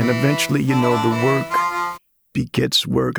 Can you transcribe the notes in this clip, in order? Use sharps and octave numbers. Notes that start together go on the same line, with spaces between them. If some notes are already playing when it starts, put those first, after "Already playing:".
Already playing: E3 E4
D3 D4
E4
D3 D4
E3 E4
F3 F4
F3 F4